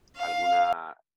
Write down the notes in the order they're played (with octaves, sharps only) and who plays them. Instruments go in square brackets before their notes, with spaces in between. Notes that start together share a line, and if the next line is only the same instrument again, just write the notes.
[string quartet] F5